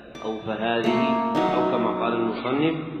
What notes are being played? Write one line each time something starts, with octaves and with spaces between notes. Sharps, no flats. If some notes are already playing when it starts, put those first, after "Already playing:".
D6
A3 A#3
F#3 C#4 D#4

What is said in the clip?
أو فهذه أو كما قال المصنف